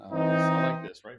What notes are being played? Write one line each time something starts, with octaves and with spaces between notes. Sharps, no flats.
E3 C4 D#4